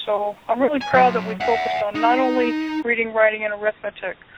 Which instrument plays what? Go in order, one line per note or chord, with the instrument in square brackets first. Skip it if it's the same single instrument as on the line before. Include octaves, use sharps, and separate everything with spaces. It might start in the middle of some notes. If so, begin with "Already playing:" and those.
[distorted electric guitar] G#5
F#3 C6
E5 F#5
D#4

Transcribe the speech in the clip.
So I'm really proud that we focused on not only reading, writing, and arithmetic,